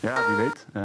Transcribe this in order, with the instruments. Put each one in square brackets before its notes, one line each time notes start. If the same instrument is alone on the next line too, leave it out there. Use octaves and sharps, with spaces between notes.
[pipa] A#4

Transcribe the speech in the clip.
Ja, wie weet.